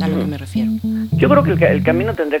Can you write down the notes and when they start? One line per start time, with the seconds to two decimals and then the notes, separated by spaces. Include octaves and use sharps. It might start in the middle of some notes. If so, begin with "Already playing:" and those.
Already playing: F#2 F#3
0.55 A3
0.84 A3
1.12 F#2 C#3 E3
1.26 F#3
1.41 E3
1.54 E3
1.68 F#3
1.87 B3